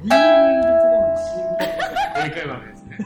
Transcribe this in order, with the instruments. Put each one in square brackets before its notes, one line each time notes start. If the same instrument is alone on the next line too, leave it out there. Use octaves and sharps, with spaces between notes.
[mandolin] E4 E5 G5 G#5